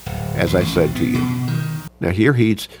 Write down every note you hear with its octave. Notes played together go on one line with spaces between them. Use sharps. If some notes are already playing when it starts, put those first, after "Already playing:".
D1
D#2
A1
A#1
B3
B2
D#3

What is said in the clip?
as I said to you. Now here he